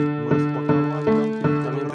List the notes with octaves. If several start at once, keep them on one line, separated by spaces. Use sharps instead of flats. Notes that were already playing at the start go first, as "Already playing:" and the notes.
Already playing: D3
D3
D3
A3
D3